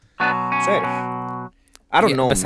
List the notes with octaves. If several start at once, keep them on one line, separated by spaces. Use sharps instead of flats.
B2 F#3 B3 D4
C#4
B2 F#3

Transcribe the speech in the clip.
مش عارف. I don't know بس.